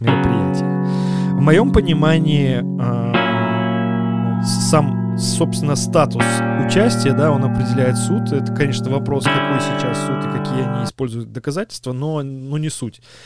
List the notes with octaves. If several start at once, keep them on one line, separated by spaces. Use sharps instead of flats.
C#3 F#3 B3
A#2 F#3 A#3 C#4 E4
A#2 G3 C#4
D3 G3 C#4 E4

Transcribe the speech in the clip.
мероприятиях. В моем понимании э, сам собственно, статус участия, да, он определяет суд. Это, конечно, вопрос, какой сейчас суд и какие они используют доказательства, но, но не суть.